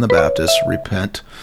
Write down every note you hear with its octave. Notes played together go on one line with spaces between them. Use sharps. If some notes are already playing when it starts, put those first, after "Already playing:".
B4
C#5
E5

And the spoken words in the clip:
the Baptist repent,